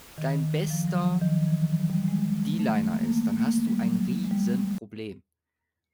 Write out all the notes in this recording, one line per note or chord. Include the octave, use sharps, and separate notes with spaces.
D#3
F3
F#3
F3
D#3
E3
F#3
G3
G#3
G#3
A3
A3
A#3
A#3
A3
A#3
A3
A#3
G3
F#3
G#3
G3